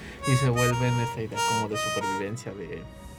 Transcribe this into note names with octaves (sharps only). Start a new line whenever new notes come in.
C#5
D#5
A#4
A#4
D#5
A#4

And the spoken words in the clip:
y se vuelve en esta idea como de supervivencia de